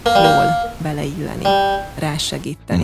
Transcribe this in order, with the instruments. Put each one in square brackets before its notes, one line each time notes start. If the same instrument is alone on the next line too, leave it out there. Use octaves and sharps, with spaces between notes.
[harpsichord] A#3
G3
A#3
G3